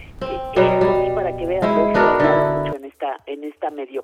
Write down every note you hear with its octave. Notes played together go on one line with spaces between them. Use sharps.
C4
B2 F#3 G3
G3
G#3 E4 C5
B3 D4 F#4 A#4
D3 E4